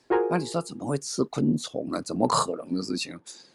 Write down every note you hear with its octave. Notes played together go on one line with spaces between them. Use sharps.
F4 F#4 G#4 A#4 C5 G#5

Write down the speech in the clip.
那你说怎么会吃昆虫呢？怎么可能的事情？